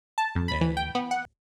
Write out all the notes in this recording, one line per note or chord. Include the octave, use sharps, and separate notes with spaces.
A5
F2
B5
E3
G5
B3
F#5